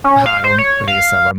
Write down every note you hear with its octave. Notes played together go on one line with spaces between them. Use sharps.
C#4
F5
C5
C#5
F5